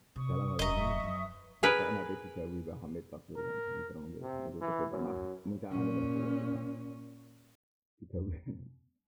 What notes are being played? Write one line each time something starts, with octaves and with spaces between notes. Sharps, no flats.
C3 C#6 D#6
E1 F#2 D#5 E5 A#5 C#6 D#6
F#2 F3
G#4 A#4 B4
A#4
C3
E3
F#2
A#2 C#4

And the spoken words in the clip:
dalam hal ini. Bapak nanti didawi Mbah Hamid Pasuruan. Ini terang ya. Ini gue saya pernah misalnya nih Mbah Pulau ya Hamid. Didawi.